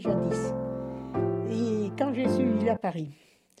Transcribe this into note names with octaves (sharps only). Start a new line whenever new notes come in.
C2 C3 F3 A3 D5
C5
A4
C5
A2 F3 A3 G4
G2 F3 A3 C5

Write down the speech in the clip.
jadis. Et quand j'ai su, il est à Paris.